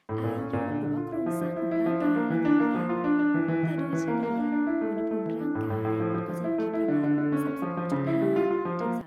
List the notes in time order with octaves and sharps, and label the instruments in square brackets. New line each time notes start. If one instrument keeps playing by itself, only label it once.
[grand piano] A2
A#2
C#4
A#2
D3
D3
F4
E4
F3
F3
E4
E4
F3
D4
A#3
E3
D4
A#3
F3
F4
D4
D4
E3
E3
E3
C#4
E3
A#3
A#3
D4
D4
E4
A3
E4
A3
E3
D4
A2
A2
A2
F3
F3
F3
E4
A3
E4
D3
D3
D3
C#4
C#4
F3
F3
C#3
E4
G3
F4
F4
F3
A#3